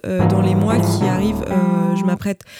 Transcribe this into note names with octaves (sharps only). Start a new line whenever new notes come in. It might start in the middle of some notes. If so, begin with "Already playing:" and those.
G#2 E3 F#3 A#3
G#2 E3 F3 G3
B2 D3 F#3
D1 A2
G3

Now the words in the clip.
Euh, dans les mois qui arrivent, euh, je m'apprête